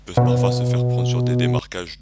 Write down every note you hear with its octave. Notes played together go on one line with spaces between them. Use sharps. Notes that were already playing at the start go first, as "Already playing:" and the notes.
B2